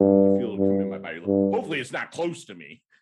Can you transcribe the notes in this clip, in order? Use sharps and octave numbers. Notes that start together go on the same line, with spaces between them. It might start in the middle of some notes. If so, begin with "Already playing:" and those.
Already playing: G2
G2
G2